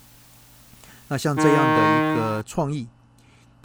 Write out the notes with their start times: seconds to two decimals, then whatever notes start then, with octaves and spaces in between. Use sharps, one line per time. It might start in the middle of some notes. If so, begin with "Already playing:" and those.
1.37 D#3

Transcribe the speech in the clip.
那像这样的一个创意，